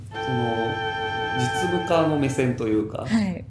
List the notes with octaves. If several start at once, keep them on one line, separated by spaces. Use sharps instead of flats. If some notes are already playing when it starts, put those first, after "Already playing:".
A4 G5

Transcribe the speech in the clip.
その実務家の目線というか、はい。